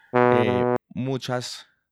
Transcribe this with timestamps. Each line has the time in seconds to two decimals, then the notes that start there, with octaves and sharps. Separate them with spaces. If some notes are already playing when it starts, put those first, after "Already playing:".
0.14 B2
0.45 B2